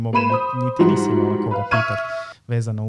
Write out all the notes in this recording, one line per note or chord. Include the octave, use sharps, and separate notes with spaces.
A#3 B4 B5 D#7 E7
C5 B5 D#6
G#2 E3 F3 G3 F#4
B4 F5
E5 C#6 F6 G#6 D#7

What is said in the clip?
mogli, ni, ni ti nisi imala koga pitat vezano